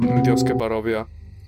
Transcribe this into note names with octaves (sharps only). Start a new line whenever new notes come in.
B3
B2
C3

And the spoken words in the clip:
wioskę Barowia,